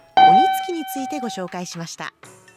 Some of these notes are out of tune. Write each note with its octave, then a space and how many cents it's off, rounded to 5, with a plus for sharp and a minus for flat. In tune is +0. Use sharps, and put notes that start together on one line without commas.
G5 -45